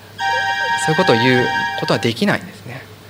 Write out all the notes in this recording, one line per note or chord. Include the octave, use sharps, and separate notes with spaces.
G5 A#5 G6 G#6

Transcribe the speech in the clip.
そういうことを言うことはできないんですね。